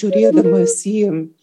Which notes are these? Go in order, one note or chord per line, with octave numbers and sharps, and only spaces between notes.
C#5
C#5
D#4
A#4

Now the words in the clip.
žiūrėdamas į